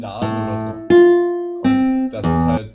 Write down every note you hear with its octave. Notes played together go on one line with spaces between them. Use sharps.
A2
F4
C4
E2